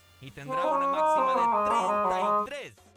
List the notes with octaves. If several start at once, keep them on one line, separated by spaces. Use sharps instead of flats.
C4
D#4
C#4
D#4
C4
A#3
G#3
A#3
F#3
G#3
F#3
G#3